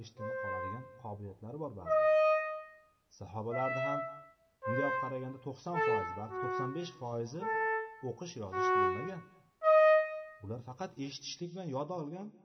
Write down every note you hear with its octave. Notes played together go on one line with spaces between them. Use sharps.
C5
D#5
E5
C5
A4
F#4
A4
F#4
D#5